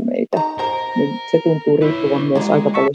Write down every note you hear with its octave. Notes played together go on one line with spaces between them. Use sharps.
D#4 A#5
A#4 C5 A#5
E4 B4 C#5
G3 G#3 A#3
E5 A5 C#6